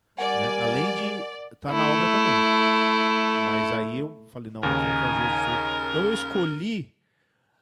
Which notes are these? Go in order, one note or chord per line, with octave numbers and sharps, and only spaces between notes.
G3 A#4 D5 F#5 G#5
A3 E4
D#2 C#3 D#4 A#4 G#5